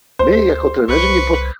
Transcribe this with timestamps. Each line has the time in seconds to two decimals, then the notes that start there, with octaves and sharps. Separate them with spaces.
0.19 D2 C5
0.88 C2 B4 C#6